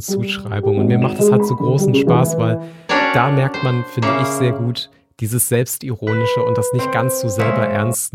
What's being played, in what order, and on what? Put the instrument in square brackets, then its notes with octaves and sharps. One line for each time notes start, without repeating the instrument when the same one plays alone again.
[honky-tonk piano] G3
G4
G#1
E7
G#3
B5
D3
G3
C#3
E3
[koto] C#4 D4 F#4 A#4 C#5 D5
C5
C#3 A#3 E5
[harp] B4
C4 C5
G#3 A#3 A#4 C5 C#5 E5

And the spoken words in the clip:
Zuschreibung. Und mir macht es halt so großen Spaß, weil da merkt man, finde ich, sehr gut dieses Selbstironische und das nicht ganz so selber ernst